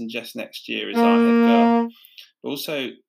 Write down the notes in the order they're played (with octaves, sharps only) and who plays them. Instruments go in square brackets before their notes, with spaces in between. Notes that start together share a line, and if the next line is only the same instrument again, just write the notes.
[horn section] A#3